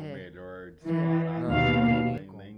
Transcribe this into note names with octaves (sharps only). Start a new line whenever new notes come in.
E3
D#2 B2 F5